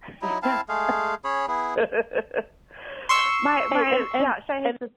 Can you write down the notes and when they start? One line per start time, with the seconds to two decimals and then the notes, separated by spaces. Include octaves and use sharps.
0.22 F#3 D#4 E4
0.42 C4 E4 F5 A5
0.69 G#3 A3 G#4 F5
1.24 C#4 G#4 C#5 B5
1.48 B3 E4 G#4
3.09 C6 C#6 E6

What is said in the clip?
Ja. maar maar en- en- ja, zij heeft het.